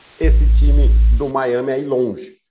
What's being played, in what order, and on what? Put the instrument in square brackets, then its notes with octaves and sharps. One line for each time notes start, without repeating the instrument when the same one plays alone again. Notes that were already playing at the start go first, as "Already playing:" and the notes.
[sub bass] A1